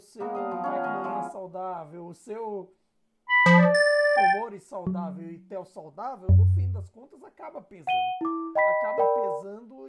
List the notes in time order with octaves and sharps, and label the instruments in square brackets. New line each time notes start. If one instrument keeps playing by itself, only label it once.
[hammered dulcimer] A#3 B3 D#4
D#5 F5 A5
F3
C#4 F5 F#5
D#3 D#5 G#5
F3 G#3 E4
[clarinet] B5
[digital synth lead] F3
[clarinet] D5
[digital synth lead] A6
[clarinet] G5
[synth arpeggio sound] F#3
F#2
[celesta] F#5 D#7 G7
E4 D6
D#5 G5 B5 B6
A#4 D5 G5 B5